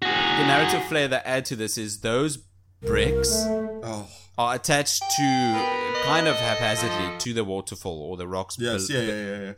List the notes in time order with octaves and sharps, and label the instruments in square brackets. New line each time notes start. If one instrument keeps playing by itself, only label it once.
[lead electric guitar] F#4 G#4
[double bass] C2 [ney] A#4
[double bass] A3 [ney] E5
[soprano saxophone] G5
[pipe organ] B3 A#4 B4
[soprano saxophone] D#5
[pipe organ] A4
F3 A4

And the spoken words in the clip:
the narrative flair that add to this is those bricks Oh, are attached to kind of haphazardly to the waterfall or the rocks yes, bel- yeah, yeah, yeah, yeah.